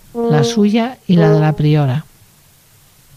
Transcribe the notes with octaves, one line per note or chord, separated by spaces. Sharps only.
A#3
G#3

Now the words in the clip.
la suya y la de la priora.